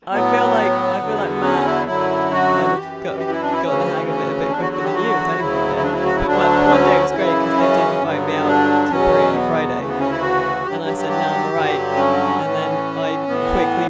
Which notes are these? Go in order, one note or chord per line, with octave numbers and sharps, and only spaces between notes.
A2 F#3 B3
E2 D3 F#3
C#4
E4
F#2 D3 F#3 E4
F#4
F#2 E3 G4
G4
E4
D4
E4
D2 C#3 E3 C#4
C#4
E2 D3 F#3 D4
F#4
F#4
G4
F#4
D2 C#3 F#3 E4
E4
D4
E4
F#4
E4
D2 D3 F#3 D4
C#4
F#2 C#3 E3 E4
C#4
G2 D3 F#3 B3
D4
E2 B2 F#3 C#4
B3
D2 C#3 E3 A3
B3
C#4
E4
F#4
G2 F#3 G4
G4
G4
G4
G2 D3 F#3
C#4
A2 E3
A2 E3 B3